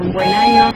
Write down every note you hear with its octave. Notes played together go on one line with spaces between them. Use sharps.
G#5